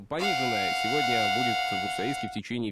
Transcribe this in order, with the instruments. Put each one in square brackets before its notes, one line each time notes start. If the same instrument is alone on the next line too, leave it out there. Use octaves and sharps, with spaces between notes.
[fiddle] F5 F#5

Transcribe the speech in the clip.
пониженное сегодня будет в Усаиске в течение